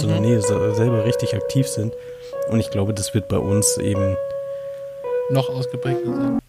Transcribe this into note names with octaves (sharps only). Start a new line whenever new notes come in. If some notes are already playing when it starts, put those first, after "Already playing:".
Already playing: C#5
B4
B4
A#4
C#5
B4
C#5
B4
C#5
B4
F4
B3
C#4
A#3